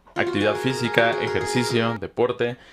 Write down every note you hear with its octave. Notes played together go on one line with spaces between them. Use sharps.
F4
F#4
G#4
A#4
A#4
G#4
F#4
G#4
A#4
G#4
A#4
A#4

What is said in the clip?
actividad física, ejercicio, deporte,